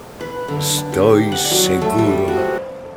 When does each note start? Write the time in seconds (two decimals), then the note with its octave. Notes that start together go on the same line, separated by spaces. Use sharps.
0.21 B4
0.48 D3
0.92 G4
1.32 F#5
1.51 F#3
1.82 A3
1.98 G3
2.28 F#4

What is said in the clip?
Estoy seguro